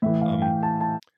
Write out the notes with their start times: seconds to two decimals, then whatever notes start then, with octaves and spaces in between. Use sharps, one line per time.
0.02 A2 E3 E5
0.22 F5
0.42 G5
0.63 A5
0.81 A5